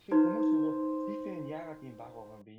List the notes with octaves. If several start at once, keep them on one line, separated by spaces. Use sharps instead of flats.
D#4 B4 C5